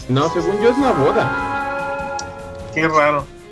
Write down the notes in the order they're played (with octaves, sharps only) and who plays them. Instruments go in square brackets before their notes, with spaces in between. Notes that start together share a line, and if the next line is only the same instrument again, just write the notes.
[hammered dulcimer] F#4 B4 B5 [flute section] G#4
[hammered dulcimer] G#3 C4 C#4
[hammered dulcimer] A4 A#4 [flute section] C#5 G#5 F6
[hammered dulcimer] B5